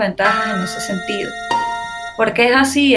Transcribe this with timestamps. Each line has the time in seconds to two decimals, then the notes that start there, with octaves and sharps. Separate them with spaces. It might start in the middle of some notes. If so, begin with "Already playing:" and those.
0.25 A3 F5 A#6
1.51 A#5